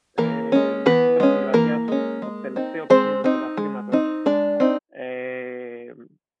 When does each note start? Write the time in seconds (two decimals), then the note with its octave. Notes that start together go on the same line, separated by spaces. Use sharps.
0.18 E3 A#3 A#4
0.52 G#3 C#4
0.86 E3 B3 B4
1.20 G#3 C#4
1.54 E3 A#3 A#4
1.88 G#3 C#4
2.22 G#3
2.56 C4 D#4
2.90 G#3 C4 C5
3.24 C4 D#4
3.57 G#3
3.92 C4 D#4
4.26 G#3 D4 D5
4.60 C4 D#4